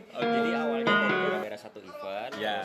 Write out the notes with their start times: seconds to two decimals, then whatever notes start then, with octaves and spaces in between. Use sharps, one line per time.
0.22 A#3
0.87 G#3
1.09 F#3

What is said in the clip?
Oke. Jadi awalnya dari gara-gara satu event Ya.